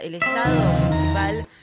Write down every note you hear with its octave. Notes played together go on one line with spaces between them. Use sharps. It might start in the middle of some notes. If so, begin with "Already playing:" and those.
C4 E5
D2 C3 D#3 F3
E2 A#5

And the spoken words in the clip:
el Estado municipal